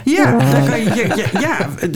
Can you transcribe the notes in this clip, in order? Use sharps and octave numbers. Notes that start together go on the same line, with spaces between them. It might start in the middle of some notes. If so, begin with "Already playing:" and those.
D4
B2
A#3
C3
C#3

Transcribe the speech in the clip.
Ja, daar kan je, je, je- ja,